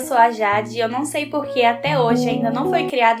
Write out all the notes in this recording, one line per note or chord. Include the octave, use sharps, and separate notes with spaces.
D#4
A#2
C#5
D#3
B3
C#4
F#4